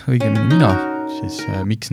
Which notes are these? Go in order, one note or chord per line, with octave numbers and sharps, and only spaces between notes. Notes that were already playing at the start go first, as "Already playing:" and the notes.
C#4
C#4
D#4
F#4
A#4
A#4